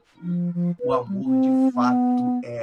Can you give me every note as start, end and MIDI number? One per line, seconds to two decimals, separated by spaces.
0.22 0.53 53
0.54 0.71 53
0.80 1.00 71
1.08 1.22 55
1.24 1.68 60
1.74 2.39 59